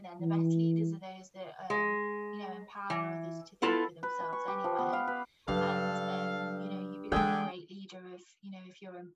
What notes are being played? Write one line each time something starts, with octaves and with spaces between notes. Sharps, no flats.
E3
G#3
E3
B3 E4 F4 A4
B4
G#5
C#6
G4
F3
B3
F5
B4
G2 C#3 F#3 A4 F5
D3 E3 G#3 G#4 G5